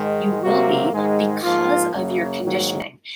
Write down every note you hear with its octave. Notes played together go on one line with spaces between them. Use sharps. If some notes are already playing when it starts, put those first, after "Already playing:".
Already playing: G#2 D#3 G#3
C3 F#3 A#3 F#4
G#2 D#3 G#3
G#2 F3 A#3 F4
F#2 C#3 F#3 A#3
G#2 D#3 F#3 A#3